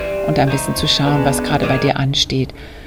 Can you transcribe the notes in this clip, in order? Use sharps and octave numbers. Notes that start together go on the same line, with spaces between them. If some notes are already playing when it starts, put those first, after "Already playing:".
Already playing: E3 G3 C4
A3 C4 D#4
B2 G#3 B3 D4
A#2 F3 G#3 C4